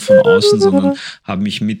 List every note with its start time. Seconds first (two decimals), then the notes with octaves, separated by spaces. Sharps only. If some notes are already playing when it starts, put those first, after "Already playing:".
0.08 C5
0.25 A#4
0.42 G#4
0.60 G4
0.72 C#4
0.82 C#4